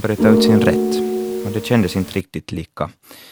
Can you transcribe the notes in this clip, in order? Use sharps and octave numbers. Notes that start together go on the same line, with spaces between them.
A3 A#3 D4 F#4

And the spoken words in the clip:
började ta ut sin rätt. Och det kändes inte riktigt lika